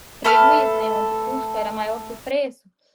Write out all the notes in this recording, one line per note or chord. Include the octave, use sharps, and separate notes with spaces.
A3 A4 B4 F6